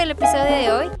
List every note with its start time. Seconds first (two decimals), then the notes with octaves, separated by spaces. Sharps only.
0.20 D#4 E5 F5 G#5
0.49 C#4 B4 E5 A5
0.65 G#4 C5 D5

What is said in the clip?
el episodio de hoy.